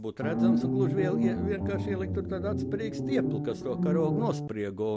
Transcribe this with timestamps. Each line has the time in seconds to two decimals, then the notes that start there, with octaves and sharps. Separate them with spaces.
0.22 A2
0.35 A#2
0.48 B2
0.60 C3
0.73 C3
0.85 D3
0.97 D#3
1.11 A#2
1.22 A2
1.35 F2
1.60 G2
1.73 G#2
1.85 G2
1.99 F#2
2.11 F2
2.23 F2
2.35 F#2
2.48 C3
2.61 C#3
2.73 C#3
2.86 C#3
2.99 C3
3.11 C3
3.24 D3
3.49 F#3
3.61 F#3
3.74 F3
3.87 F3
3.99 D#3
4.11 D3